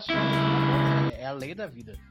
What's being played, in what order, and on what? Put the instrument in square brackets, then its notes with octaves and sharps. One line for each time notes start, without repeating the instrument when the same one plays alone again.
[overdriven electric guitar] C#2 E4